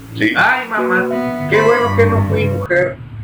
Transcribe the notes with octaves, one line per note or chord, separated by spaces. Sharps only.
A#3 F#4 B4
B3 E5
C5 B5
G2 C#6
B4